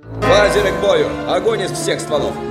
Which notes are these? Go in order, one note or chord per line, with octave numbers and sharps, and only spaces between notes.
G#3 A3 B3 C4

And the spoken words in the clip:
Фазеры к бою! Огонь из всех стволов!